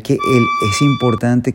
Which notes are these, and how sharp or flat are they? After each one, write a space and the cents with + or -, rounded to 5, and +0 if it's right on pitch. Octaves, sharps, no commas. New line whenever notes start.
D6 -20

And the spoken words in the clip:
que, es importante